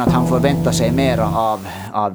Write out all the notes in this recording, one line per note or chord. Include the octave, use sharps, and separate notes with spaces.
F#1 D2 E3 B3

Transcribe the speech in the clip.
att han förväntar sig mera av, av